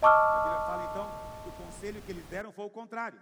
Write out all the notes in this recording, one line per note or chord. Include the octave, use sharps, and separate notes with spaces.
D#5 A5 C#6 D6 E6 F6